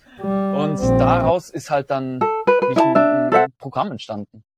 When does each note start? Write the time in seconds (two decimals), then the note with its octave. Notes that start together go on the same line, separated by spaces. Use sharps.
0.21 G3
0.80 A#1 C4
2.21 A4
2.47 B4
2.62 B4
2.76 E4 D#5 A5
2.95 D4 E5
3.32 A4 C5 E5 F#5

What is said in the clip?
Und daraus ist halt dann wie ich ein, ein Programm entstanden.